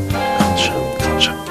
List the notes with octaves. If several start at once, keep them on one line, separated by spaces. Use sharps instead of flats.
C5 D5 F5 G5 G#5
C5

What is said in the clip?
Kanskje. Kanskje.